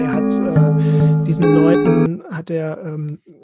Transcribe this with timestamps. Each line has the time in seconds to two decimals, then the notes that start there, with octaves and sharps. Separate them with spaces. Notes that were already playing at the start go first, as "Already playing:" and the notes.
Already playing: C4 A4
0.13 G#3
0.56 D#3
1.00 D#3
1.42 D4 G#4
1.74 G#4
1.85 B3 A4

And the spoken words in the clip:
Er hat äh, diesen Leuten, hat er, ähm,